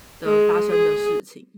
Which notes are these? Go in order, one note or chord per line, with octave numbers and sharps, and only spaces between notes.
G#3
G#4